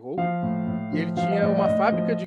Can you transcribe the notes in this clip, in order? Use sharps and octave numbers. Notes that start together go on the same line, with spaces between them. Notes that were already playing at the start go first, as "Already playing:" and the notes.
F3 F5
A2
A2
F3
F3 F5
D#5
A2 D5
D#5
A2
F3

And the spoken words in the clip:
roll, e ele tinha uma fábrica de